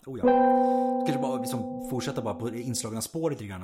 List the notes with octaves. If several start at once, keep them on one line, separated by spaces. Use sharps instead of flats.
B3 B4 C5 G5